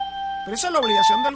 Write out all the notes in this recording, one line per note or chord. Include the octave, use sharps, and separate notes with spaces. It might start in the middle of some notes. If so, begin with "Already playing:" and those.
Already playing: G5
A5